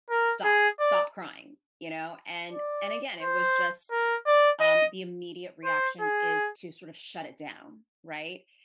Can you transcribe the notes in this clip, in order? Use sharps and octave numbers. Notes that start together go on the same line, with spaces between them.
A#4
G#4
D5
D5
C5
A#4
D5
D#5
C5
G#4